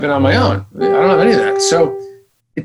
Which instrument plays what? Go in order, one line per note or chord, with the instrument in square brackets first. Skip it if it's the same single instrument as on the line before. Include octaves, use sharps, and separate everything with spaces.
[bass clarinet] G2
G4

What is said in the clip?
been on my own, I don't have any of that. So it